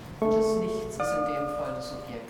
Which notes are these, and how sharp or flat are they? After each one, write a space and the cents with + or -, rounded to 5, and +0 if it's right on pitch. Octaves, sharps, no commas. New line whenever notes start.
A3 +0 G#4 -5 C#6 -10
D5 +10 F5 +40 D#6 -40